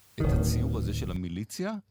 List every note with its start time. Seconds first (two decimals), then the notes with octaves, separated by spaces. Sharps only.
0.20 D1 D#3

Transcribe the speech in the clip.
את הציור הזה של המיליציה